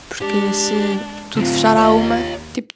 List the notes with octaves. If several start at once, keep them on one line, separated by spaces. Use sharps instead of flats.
G#3 D4 G4
A2 D3 C4 F4
D#2 C#5 D#5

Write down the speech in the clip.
porque se tudo fechar à uma, tipo,